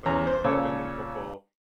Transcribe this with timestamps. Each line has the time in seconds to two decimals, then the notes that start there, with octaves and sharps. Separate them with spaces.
0.06 E2 C#4 A#5
0.27 C5
0.44 A#2 C#3 A4 C#5